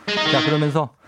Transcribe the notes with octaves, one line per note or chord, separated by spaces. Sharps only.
G#3
D#4
D#3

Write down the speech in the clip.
자, 그러면서